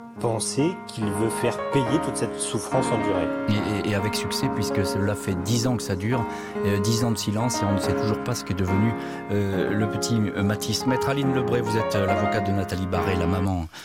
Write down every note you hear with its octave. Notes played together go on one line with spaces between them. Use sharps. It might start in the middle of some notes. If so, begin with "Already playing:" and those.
Already playing: A#3
G#2 G#3
A#3
D#2 D#3 G#3
A#3
A#4
D#5
C#5
A#4
D#2 C#3 G#3 D#4
D#2 C#3 F3 A#3
A#3
D#4
C#4
D#2 D#3 G#3
A#3
G#3
A#3
D#2 C#3 G#3 A#3
C#4
A#3
C#2 C#3 F3 G#3
D#2 D#3 G#3 A#3
G#3
G#2 G#3
A#3
D#4
C#4
D#2 C#3 G#3
C#2 C#3 F3 A#3
F2 F3 G#3 C#4
C#4
F4
G#4
F2 C#3 G#3
G#4
A#4
G#4
F2 C#3 F3 G#3
A#4
C#5
D#5
G#2 F3 G#3 F5
D#5
F5
D#2 D#3 G#3